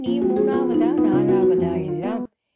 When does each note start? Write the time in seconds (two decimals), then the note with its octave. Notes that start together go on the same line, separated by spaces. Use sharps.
0.06 F3 A#3
0.22 G#3 F#4
0.36 F3 G#4
0.53 B3 F4
0.67 F3
0.74 D#4
0.82 F3
0.98 B3 D#4
1.12 C#3 F4
1.28 B3 F#4
1.42 F#3 F#4
1.58 F2
1.74 F#3
1.88 F4
2.03 B3